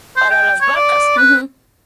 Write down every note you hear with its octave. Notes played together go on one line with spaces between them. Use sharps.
C5
G5
C#5
D5
B4